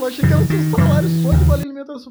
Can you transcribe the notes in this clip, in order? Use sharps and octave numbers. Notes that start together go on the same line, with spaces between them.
F#2 C#3 E3
D#3
F#2 C#3 E3
D#2 C#3